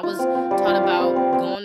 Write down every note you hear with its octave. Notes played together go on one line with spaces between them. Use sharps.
F4
C4
C4
G3
F4
G3
C4
C4
C4